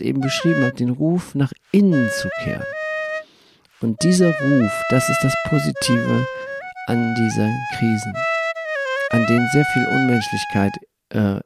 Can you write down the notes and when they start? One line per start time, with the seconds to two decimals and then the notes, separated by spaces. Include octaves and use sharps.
0.21 F#5
0.25 E5
0.40 C5
0.46 C#5
1.91 C#5
2.32 E5
2.46 D#5
2.59 C#5
2.73 D#5
3.98 D#5
4.19 D#5
4.39 C#5
4.61 E5
5.75 C#5
5.85 C5
5.95 C#5
6.05 C5
6.47 C#5
6.61 F#5
6.75 F#5
6.89 F#5
7.31 G#5
7.72 F#5
8.13 E5
8.55 E5
8.65 D#5
8.76 C#5
8.86 C5
8.96 C#5
9.10 D#5
9.24 E5
9.38 F#5
10.21 G#5